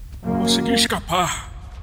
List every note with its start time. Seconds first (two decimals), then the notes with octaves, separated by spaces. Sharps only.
0.24 F#2 C#3 A#3